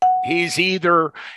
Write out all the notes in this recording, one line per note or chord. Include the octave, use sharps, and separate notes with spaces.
F#5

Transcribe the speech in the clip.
he's either